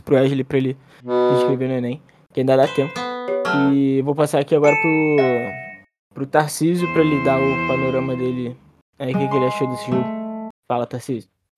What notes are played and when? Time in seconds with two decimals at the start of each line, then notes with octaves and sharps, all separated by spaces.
1.01 B2
2.63 B4 C5
2.96 B3
3.28 G4 C#5
3.45 F#3 A3 C#6 F6
4.64 A4 C#7 D#7 E7
5.18 E5 F#5 A#6
6.79 E2 C5
9.14 G#3
9.31 C6
9.91 A3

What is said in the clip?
pro Wesley pra ele se inscrever no Enem. Que ainda dá tempo. E vou passar aqui agora pro, pro Tarcísio pra ele dar o panorama dele. Aí, o que, que ele achou desse jogo. Fala, Tarcísio.